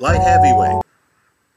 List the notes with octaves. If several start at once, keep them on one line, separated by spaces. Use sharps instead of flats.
F#2 F#3
A3
G#3